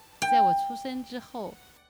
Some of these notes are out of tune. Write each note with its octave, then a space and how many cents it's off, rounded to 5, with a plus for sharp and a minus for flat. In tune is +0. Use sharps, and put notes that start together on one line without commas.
G5 +20